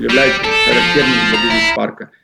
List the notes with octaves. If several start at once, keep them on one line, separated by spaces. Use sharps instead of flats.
G3
A4
F3
F3
A#5
E4